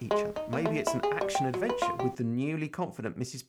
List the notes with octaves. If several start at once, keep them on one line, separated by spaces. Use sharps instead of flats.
G#3
D#4
A#3
A3
E4
G#4
G3
G5
F#3
B4
F4
G4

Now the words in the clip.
each other. Maybe it's an action adventure with the newly confident Mrs.